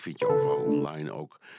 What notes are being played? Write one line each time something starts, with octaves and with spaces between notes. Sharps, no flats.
B4
C#3 A4
A3 D4